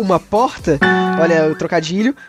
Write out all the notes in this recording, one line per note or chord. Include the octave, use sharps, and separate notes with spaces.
F#3 F#4 G#5 F#6 A6